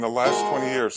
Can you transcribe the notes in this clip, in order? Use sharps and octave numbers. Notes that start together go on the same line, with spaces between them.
G#3 F#4 A#4 C6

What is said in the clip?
the last twenty years